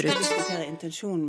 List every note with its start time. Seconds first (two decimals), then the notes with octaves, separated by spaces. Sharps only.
0.08 C#4
0.15 B4
0.23 D4
0.30 A4
0.38 F#4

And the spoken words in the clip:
Vi skal diskutere intensjonen